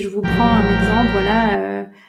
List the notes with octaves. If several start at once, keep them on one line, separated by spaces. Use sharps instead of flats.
A1 E2 F3 F#3 G4 A#4 G5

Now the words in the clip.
je vous prends un exemple, voilà,